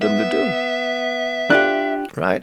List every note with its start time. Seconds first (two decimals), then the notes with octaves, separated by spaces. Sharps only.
0.02 B3 E5
1.50 D4 F4 G4 F#6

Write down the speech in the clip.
them to do. Right?